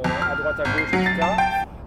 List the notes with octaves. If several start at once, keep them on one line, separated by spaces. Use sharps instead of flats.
F2
F6
G#1
C7
F#3
A6
A5
G5